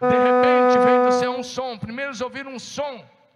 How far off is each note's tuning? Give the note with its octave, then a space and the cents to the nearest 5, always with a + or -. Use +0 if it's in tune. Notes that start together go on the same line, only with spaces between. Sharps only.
B3 +15